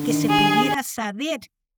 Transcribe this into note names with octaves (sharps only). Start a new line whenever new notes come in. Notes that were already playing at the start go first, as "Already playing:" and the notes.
Already playing: D3
D#3
G3 G#4